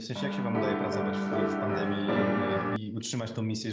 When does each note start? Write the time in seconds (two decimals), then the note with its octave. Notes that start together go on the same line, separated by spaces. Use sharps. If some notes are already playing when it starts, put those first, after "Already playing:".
0.16 G2
0.54 D3 A3 E4 G4
0.92 G2
1.31 D3 A3 E4 G4
1.69 A#1
2.08 A#2 G3 D4
2.47 A#1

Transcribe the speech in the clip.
W sensie, jak się wam udaje pracować w, w pandemii yy, i utrzymać tą misję,